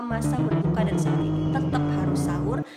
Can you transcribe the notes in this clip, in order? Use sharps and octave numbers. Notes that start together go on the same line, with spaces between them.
D2
D3
C3 D#3
D3 E3
D2 D#3 F3
E3 F#3
D3 D#3 F3
D3 E3
G1 D#3
F2 C3
F#1 D3
F2 C#3
B1